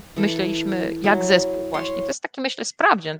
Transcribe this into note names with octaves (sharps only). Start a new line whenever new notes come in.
E3 A4
F#3 E4
C#5 C6